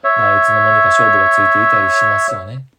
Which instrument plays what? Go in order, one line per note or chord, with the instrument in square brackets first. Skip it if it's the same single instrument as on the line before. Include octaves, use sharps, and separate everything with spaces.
[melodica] C#5 E5